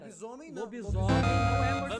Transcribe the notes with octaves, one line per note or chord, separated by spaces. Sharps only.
C2 G#2
E3 C4 G5
F#2 F5 D#6